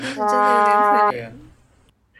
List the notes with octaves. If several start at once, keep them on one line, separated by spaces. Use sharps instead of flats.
G#3